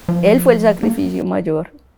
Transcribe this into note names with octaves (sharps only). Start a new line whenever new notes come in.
F3
A#3